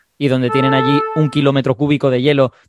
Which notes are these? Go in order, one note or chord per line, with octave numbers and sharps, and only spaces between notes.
A4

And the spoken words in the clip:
y donde tienen allí un kilómetro cúbico de hielo